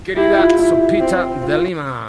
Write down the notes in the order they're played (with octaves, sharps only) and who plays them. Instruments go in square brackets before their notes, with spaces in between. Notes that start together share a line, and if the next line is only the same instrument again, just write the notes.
[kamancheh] E4 [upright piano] G4
[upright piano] F4
E4
[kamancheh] C4
[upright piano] F4